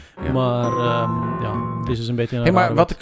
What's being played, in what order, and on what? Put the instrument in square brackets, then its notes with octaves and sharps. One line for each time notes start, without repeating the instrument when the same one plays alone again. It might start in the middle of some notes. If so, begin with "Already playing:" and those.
[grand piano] F#3 G3 C#4
[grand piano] B2 E3 [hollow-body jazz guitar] C4 [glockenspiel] C6
[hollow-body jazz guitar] E3 [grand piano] A5 E6
[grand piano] D1
[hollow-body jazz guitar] A#2 E3 [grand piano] C#6